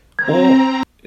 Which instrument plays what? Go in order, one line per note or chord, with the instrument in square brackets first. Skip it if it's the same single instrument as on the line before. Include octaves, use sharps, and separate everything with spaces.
[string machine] C4 A#5 [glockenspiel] G#6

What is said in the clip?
o